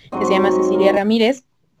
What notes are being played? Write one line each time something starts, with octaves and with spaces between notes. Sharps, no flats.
G#2 F#3 C4 D#5
C#5 D#5
A#4